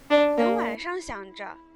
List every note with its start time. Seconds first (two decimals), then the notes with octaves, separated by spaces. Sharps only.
0.11 D4
0.38 A#3